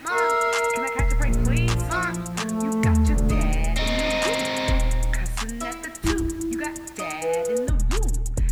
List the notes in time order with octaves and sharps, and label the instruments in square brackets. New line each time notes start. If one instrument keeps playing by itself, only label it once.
[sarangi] A#4 [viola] E5 [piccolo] C7
[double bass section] A#1
F3
A3
D2
[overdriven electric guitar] C4 D#4
[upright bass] E4
[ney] B4